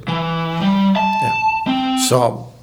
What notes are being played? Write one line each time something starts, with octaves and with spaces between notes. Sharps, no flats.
E3
G3
A5
C4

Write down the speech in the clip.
det. Ja, så